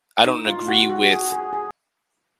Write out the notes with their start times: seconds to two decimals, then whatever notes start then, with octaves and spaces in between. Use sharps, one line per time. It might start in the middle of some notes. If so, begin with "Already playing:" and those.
0.26 D#4
0.47 F4
0.68 F#4
0.89 F#4
1.10 G#4
1.32 G#4
1.53 G#4